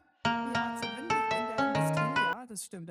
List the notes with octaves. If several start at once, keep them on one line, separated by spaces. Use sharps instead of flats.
A#3
A#3
G5
A4
E5
C#4
D#3
F4
B4